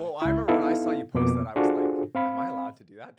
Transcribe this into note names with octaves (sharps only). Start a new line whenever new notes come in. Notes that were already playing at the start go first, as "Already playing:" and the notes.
C#2 E4
B3 D#4 E4 A4 F5
F2 B2 A#3 B3 D6
D4 F4 F#4 G#4 A4 C5
C4 F5 B5